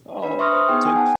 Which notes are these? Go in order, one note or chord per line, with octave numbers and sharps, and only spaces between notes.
D4 B4 B5
E5 C6 C#6 D#6 F6 A#6
C5 D#6
B3 D#4 G#4 G5
G5 G#5
F#5 A5